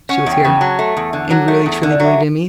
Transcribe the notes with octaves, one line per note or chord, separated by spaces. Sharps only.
C#4 F#5
E2
G5
C#3 G5
A5
F#3
A3
E2
D3
F#3
A3
E2
D3
D5
F#3 E5